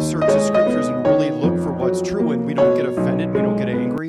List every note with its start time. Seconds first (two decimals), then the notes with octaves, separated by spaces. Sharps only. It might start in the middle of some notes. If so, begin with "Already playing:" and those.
Already playing: D#2
0.21 D#5
0.28 G#3 C#5
0.54 D#5
0.66 B3
1.05 D#3 C#5
1.43 F2
1.81 F#3
2.20 A#3
2.58 B2 C#5
2.97 B1
3.35 G#3
3.73 B3